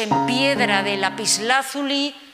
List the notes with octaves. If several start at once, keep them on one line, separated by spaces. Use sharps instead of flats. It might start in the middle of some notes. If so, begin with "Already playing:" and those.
C#3 A#5
G#3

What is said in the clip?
en piedra de lapislázuli